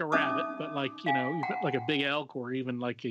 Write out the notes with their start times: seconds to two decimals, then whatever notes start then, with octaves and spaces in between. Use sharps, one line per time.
0.12 C#4 D#4 E5 A5 D6 D#6
1.06 F5 G#5
1.43 F#5 G5 A#5